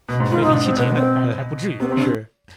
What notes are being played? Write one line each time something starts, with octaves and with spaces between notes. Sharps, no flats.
B2
G#2
G#2 F4
B2 D#4
D4
C4
B2 B3
D4
C4
C3 B3
C4
C3
D4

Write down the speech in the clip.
为了一期节目 还还不至于。啊是